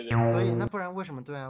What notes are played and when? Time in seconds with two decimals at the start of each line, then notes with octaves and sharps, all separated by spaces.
0.11 A#2